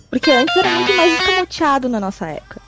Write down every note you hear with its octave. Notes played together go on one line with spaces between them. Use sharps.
C5
F5
B2
B3
F#4